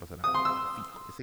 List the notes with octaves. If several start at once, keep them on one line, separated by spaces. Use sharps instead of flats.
D#6
C6
E6